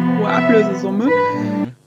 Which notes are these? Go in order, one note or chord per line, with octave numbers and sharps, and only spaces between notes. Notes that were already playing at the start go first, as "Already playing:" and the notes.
Already playing: C3 F3 B3
E5
A2 G3 D4 B4